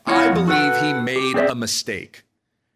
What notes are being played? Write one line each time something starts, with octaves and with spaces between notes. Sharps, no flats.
C4 E4 F4 C#5 D#5 F#5
F2
F#4 A4 B4 F#5
G4
C4 G#4 C5 D5 E5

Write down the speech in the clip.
I believe he made a mistake.